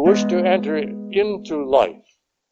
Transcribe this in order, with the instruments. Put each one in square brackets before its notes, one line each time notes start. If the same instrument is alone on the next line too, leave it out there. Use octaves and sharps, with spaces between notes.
[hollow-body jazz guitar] G#3 B3 D#5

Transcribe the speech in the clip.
wish to enter into life,